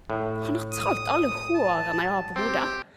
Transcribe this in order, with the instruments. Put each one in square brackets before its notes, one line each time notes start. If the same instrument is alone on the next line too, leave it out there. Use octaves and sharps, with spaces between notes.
[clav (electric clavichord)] A2
[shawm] D#6
A5
[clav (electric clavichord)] C4 [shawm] G4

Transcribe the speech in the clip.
han har talt alle hårene jeg har på hodet.